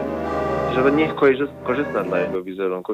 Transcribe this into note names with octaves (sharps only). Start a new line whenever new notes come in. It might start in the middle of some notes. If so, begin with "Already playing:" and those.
Already playing: D#2 C#3 E3 G#3
G4
E2 C3 D#3 G3
C#5
D5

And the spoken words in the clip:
że to nie jest korzystne dla jego wizerunku.